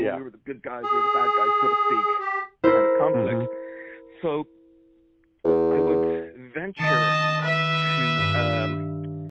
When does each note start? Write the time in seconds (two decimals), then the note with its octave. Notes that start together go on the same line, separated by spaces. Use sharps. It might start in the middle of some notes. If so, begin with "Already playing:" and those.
0.83 G#4
2.20 G4
2.64 E4 A#4 C5
5.44 E2
6.79 D#3 D#5 A5
7.42 B4 E5
8.18 G2